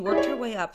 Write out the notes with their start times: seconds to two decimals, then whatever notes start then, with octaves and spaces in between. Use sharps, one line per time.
0.06 D5
0.09 G4
0.12 E4
0.15 G#4
0.18 C#5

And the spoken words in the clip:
worked her way up